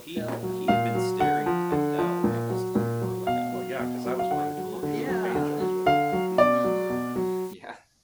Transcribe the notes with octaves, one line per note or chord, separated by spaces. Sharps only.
A#2
F#3
A#2 F5
F#3
D3 F#5
F3
D3
F3
A#2
F#3
A#2
F#3
B2 F5
F#3
B2
F#3
F5
D3 F#5
F#3
D3
F#3
D3
F#3
D3 F5
F#3
B2 D5
F#3
B2
F#3